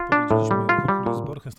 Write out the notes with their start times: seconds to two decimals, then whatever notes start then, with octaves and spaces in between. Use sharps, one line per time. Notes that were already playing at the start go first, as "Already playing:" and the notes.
Already playing: F4
0.12 D4
0.31 A2
0.51 G3
0.69 F4
0.88 G3
1.06 A#2